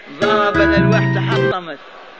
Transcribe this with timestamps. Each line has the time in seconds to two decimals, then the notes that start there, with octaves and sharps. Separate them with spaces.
0.22 G#4 C#5 F#5
0.55 D2 E4 F#6 G#6
0.76 C3 F#3
0.92 A#5
1.32 G4 C5